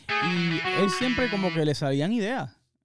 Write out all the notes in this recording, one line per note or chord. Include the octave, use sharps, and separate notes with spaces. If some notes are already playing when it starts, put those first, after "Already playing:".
A3 G#4
F#3
F#3
E3
F#3 F#4
E3